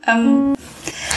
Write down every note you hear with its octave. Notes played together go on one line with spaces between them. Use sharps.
C#4